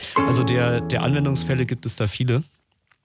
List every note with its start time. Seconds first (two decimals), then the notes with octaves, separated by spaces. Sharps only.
0.16 E2 C#4 A4 C6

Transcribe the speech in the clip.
Also der, der Anwendungsfälle gibt es da viele.